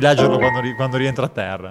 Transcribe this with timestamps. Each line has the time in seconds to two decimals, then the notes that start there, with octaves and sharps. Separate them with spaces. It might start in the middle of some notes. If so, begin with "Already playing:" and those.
0.18 G#3 F4 F#4 C5 E5 F5
0.41 A5 A#5 A#6 C7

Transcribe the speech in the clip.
leggerlo quando, quando rientra a terra.